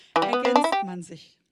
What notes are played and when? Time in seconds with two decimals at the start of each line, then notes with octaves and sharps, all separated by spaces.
0.16 E3
0.22 G3
0.33 B3
0.45 B3
0.56 D4
0.64 E4
0.72 G4